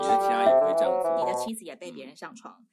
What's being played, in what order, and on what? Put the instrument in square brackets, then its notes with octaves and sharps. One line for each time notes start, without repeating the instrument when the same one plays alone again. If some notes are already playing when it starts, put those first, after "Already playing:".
Already playing: [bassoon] G3 [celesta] A4
[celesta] G5
[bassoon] C3 [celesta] E5
[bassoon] D3
E3
[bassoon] F#3 [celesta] C5
[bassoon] E3
[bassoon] B2 [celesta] A5